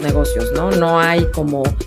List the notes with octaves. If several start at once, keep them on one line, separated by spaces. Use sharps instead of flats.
B4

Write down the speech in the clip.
negocios, ¿no? No hay como